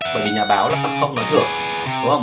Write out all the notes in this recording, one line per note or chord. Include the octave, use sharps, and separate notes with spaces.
E5 F#5
F#5
C#3
F#3 D#5
G#4 B4
C3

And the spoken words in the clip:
Bởi vì nhà báo là không nói thừa đúng không?